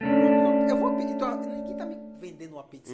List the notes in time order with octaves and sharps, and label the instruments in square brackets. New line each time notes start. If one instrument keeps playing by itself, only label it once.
[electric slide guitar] A3 C#4 D4